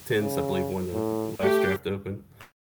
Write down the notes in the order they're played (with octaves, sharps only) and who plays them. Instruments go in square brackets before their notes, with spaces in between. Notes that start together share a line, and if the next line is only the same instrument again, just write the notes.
[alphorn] C#3
A2
[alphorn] A3 [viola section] G4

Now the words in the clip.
Tens, I believe, won the last draft open.